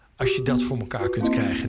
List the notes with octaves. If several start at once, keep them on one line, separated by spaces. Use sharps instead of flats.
F#4 G4
B3
F4 F#4 B4
A#3 C4 E4 D#5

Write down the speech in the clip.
Als je dat voor elkaar kunt krijgen.